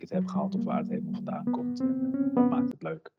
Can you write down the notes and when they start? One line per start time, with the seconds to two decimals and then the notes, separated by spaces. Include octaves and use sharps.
0.14 F#3
0.35 G3
0.58 A#3
1.47 B3
1.80 C4
2.14 C#4
2.37 B3